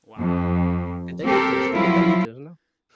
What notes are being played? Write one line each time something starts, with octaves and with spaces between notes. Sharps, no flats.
F2
C4 G4 A4 A#4
F3 F#3 E4 F4